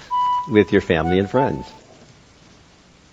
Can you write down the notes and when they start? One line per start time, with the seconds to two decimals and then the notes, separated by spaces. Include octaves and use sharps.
0.10 B5
1.03 F#5
1.34 A5